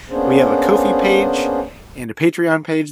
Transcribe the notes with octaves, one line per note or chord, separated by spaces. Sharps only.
A#3 B3 C#4 D4 G#4 C5